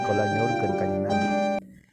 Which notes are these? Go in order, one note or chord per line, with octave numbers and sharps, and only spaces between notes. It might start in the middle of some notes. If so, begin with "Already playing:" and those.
Already playing: G3 G5
D4
D3
F4
G3
D4
G#3 G5
D4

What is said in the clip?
kala nyaurkeun kanjing nabi.